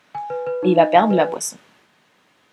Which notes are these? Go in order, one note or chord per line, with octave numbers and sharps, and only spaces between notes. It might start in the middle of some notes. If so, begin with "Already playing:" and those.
G#5
B4
B4
D#4
D#5
G#5
B4